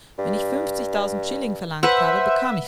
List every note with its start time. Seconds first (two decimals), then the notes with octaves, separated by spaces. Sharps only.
0.18 G2
1.83 B4 C5 E5 F#5